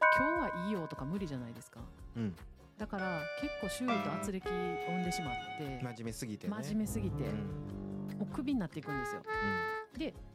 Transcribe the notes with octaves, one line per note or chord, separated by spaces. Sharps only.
D#5 B5 C6 F#6 G6 C#7
D5 F#5
G#2 G3 E5 F5 D6
G#4 F#5
C2 G#2
D3
G1
G#4
A4